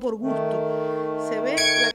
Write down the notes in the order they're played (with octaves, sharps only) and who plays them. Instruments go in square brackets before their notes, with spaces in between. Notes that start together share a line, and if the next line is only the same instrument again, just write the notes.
[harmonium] D#3 A3
[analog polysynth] G#6 C#7 D7